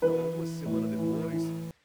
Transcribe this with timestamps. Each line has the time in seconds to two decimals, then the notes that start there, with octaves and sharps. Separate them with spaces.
0.02 E3 B4
0.34 E3
0.66 A2
0.98 E3
1.31 E3